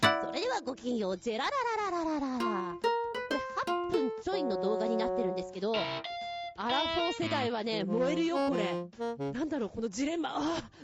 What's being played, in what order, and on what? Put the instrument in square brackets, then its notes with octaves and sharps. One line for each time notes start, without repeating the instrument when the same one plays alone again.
[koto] E4 D5 F#5
[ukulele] F4
A#4
B4
C5
F4
A4
[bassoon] F#3
[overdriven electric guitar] E4 A#4
F5
E4
A#4
A2
[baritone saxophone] E3
F3
C#4
F3
A#3
C#3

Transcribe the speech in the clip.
それではごきんよう、ジェラララララララ これ8分ちょいの動画になってるんですけど、アラフォー世代はね、燃えるよ、これ。なんだろう、このジレンマ、ああ、う、